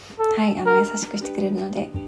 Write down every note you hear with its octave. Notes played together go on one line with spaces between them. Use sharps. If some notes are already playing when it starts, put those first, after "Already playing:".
A4
A#4